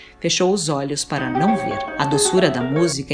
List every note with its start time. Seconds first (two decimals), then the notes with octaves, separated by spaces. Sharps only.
1.18 D#4
1.35 G4
1.48 C#5
1.71 C#5
1.88 D#4
2.00 A5
2.12 G#4
2.25 F#4
2.37 E5
2.60 A#4
2.76 C#5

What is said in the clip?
fechou os olhos para não ver. A doçura da música